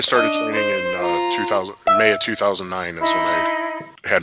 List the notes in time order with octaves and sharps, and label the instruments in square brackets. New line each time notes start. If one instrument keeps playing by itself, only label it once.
[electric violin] D4 D#5
C5
F4 A#5
[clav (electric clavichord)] E5
[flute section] D#4 E4 D#5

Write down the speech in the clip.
started training in uh, 2000, May of 2009 is when I had